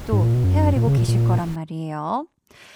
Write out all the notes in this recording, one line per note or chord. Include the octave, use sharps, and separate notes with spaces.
G#2
A#2
B2
F#2
A#2
C#3
A#2
A#2